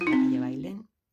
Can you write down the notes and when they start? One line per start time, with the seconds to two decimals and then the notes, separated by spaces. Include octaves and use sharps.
0.01 F4
0.07 D#4
0.13 C4